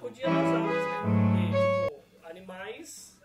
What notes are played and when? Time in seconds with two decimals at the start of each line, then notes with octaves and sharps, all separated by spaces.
0.25 E3 G3 C#4 E4
0.62 G#4 B4
1.02 G#2 F#3 A3
1.52 C#5